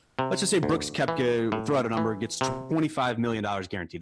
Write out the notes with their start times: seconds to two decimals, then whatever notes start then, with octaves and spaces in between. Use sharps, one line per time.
0.19 C3
0.63 D2
1.08 E3
1.52 A2
1.97 E3
2.41 C3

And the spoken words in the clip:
let's just say Brooks Koepka throw out a number gets twenty five million dollars guaranteed.